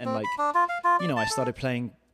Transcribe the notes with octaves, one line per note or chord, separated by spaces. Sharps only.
C4
B5
D4
F4
F5
F4
D5
A5
A4